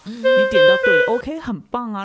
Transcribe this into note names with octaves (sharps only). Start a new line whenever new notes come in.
C5
C5
B4